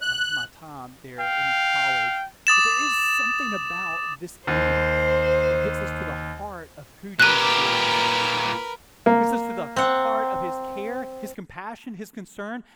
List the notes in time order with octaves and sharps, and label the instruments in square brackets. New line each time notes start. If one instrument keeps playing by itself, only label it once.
[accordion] F#6
[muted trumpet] F5 [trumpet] G5
[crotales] D6 D#6 A6 E7
[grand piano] D#2 [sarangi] C5
[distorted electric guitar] A#2 G4 [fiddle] A#4 B4 [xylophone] F#6 D#7
[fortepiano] A#3
[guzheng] C4 F#5